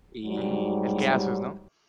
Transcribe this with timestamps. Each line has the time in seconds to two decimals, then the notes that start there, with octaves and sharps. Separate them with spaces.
0.22 G#2 F#3 G3